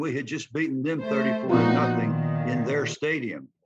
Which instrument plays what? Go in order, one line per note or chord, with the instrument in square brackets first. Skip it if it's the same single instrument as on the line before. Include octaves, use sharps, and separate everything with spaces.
[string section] A3 C5
[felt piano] A#2 B3 F4 [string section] F3 D#4 F#4
[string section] D#3